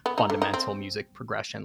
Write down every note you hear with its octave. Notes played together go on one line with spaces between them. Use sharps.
B3
D#4
D3
D#4
C4